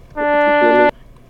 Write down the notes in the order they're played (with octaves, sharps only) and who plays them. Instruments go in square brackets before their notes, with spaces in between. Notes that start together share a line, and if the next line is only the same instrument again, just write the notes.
[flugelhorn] D4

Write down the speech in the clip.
instituciones